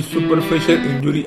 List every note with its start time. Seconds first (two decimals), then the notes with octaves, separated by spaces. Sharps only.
0.12 E3
0.40 G3
0.67 B3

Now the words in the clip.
superficial injury,